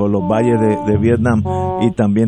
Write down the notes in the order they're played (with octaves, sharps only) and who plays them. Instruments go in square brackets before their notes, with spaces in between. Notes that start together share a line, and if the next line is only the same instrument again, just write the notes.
[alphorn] D4
[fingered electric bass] F#2 C#3 G#3
[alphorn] F#3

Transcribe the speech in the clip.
los valles de, Vietnam y también